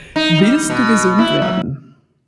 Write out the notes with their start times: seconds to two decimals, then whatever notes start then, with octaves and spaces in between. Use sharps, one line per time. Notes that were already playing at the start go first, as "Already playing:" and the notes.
0.16 D#4
0.39 G3
0.70 B2
1.19 E4
1.42 F#3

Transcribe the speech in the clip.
Willst du gesund werden?